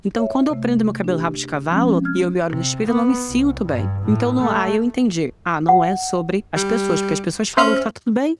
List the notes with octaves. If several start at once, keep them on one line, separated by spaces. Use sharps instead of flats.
C#5 E5
C3 A3
D4 G4
F3 G#3 C4 C#4
F6 G#6
C3
B3
C2
G2
A2
A3
F#5
G3
C#4 C5 E5 F6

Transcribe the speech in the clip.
Então, quando eu prendo meu cabelo rabo de cavalo e eu me olho no espelho, eu não me sinto bem. Então, não, aí eu entendi. Ah, não é sobre as pessoas, porque as pessoas falam que tá tudo bem.